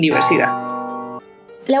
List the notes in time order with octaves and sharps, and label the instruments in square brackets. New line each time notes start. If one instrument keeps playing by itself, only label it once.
[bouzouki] B2 A#4 G5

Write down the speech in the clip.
diversidad. La